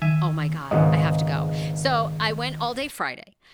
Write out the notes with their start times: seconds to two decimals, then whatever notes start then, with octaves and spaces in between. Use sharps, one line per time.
0.02 D#3 E5 G#5
0.71 G#1 C#2 G#2 D#3 D#5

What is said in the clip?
oh my god i have to go. So i went all day friday.